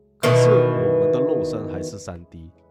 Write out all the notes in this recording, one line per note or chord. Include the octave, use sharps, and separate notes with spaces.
B2 D#3 E3